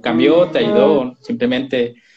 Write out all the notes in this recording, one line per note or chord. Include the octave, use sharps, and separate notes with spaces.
E3 E4
D#3 D#4
D#3 G#3 D#4